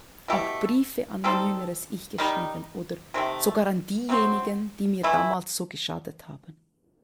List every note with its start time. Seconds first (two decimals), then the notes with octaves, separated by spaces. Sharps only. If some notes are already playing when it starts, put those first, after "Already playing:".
0.28 B2 A3 E4 G4
1.24 G3 C4 D#4 A4
2.18 D#3 G3 D#4
3.14 C3 D#3 A3
4.09 C3 F#3 C4
5.03 E3 A3 E4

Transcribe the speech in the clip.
auch Briefe an mein jüngeres Ich geschrieben oder sogar an diejenigen, die mir damals so geschadet haben.